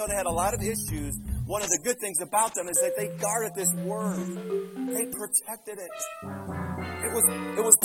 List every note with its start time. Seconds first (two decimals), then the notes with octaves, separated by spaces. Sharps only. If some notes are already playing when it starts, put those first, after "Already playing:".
0.07 B3
0.29 A1 G#2
0.56 G#2 D3
0.88 A1
1.07 G#2
1.25 E1 C#2
2.76 C5
2.98 E3
3.26 F5
3.61 F3
3.77 C#5
4.00 F#3
4.18 F4
4.36 A4
4.50 G4
4.76 C4
4.88 B4
5.89 D#5 E5
6.22 G2 C#3 G3
6.47 F2 B2 D3 F3 F#3 B3
6.77 F2 D#4 F#4 A4 F5 C7
7.23 F#3 D4 A#4 B4 D#6